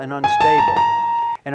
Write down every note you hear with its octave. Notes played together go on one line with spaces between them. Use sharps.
G#5
A5
A#5
A5
A#5